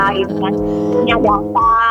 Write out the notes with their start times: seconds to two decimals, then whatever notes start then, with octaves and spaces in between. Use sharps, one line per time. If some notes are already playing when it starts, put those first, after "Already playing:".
Already playing: E2 D3 F3
0.26 G#2 E3
0.91 B4